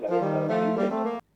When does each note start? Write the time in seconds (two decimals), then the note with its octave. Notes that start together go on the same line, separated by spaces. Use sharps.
0.10 F3
0.21 D#3 G3
0.49 F3 A3
0.77 G3 A#3
0.90 A3 C4
1.04 A#3